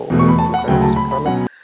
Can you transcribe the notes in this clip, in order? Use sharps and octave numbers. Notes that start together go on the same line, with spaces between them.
E2 B2 A3
C#6
B5
A5
F#5
D2 C#3 F#3 A3 G5
A5
B5
B5
B2 F#3 C#4 F#5